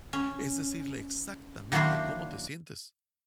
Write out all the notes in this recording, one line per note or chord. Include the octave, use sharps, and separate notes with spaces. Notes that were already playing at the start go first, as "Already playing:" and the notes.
C#4
D#3 F#3 A#3 D4 E4 C5